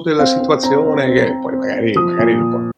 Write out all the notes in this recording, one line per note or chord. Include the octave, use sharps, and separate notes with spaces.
C4 F5
C4
C4 A#5
C4
C4
C4
C4
C4
F3 D#6
A#2
F3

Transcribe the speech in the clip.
della situazione che poi magari, magari dopo